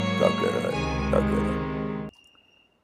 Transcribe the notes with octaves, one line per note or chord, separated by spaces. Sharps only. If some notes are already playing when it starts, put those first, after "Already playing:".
Already playing: G#2 F#3 A#3 C#5
C#2 C3 D#3 G#3 G#5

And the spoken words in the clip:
کیا کہہ رہا ہے کیا کہہ رہا ہے